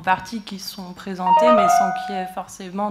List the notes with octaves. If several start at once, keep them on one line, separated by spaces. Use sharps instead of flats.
A#5
D#5
D#6
F5
F#5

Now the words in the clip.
partis qui sont présentés, mais sans qu'il y ait forcément